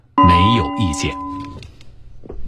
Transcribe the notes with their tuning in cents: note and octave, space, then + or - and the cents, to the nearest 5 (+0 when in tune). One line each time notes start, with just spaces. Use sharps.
C#4 +40 B5 +40